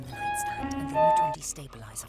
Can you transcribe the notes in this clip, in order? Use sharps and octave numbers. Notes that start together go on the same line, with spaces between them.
G#5
C#4
D#5 A5